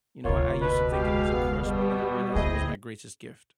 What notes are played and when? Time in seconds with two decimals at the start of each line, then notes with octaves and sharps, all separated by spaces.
0.25 F1 D2 A#3 F4 C#5
0.61 B2 B4
0.92 G#3 G4 F5
1.32 B3
1.61 B2 G3 B3
2.35 D2 A#3 C4 E4 G#4 D#5